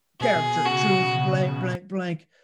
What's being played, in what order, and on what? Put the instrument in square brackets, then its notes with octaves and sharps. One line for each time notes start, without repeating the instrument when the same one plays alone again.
[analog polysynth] B2 [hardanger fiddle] G#4
[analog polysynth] B2
B2
[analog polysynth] C#3 [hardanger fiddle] F#4